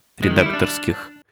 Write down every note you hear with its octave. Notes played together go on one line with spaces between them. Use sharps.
G#3
D#3
E4
G3
D4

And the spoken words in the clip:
редакторских